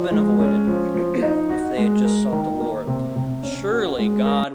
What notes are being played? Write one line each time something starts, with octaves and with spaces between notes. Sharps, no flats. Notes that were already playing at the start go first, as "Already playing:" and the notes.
Already playing: F3
G#3
C#4
F3
F3
D#4
F#4
G#3
A#4
D#3
A#3
C3
C3
C#4
F#4
G#3
A#4